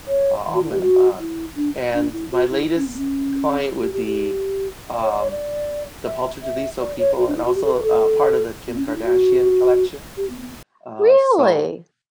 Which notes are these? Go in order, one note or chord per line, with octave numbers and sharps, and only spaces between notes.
C#5
F#4
E4
G4
F#4
E4
D4
D4
E4
F#4
E4
E4
C#4
B3
C#4
G4
G4
G4
D5
C#5
D5
C#5
D5
E5
E5
D5
C#5
F#4
D4
E4
F#4
G4
A4
B4
A4
B3
C#4
D4
E4
F#4
G4
B3
B3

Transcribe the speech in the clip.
uh, and Mm-hmm. on. And my latest client would be um, the Paltry Deliso people, and also uh, part of the Kim Kardashian collection. Uh, so- Really?